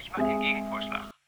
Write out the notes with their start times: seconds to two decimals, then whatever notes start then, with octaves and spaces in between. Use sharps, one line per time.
0.17 G#3 C4 G#4 E5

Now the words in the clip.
Ich mache den Gegenvorschlag.